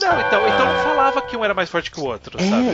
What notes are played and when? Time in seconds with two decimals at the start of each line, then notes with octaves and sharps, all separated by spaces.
0.10 B4 C#5 F5 G5 A5 F#6